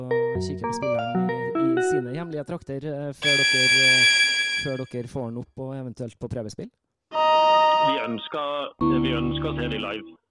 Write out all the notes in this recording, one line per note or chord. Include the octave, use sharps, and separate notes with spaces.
A#4
F#2
A#3
D5
F5
F#3
A#4
E4
F#4
G#6 D7
D#5 A#5
D2 D3 B3 E4 C#6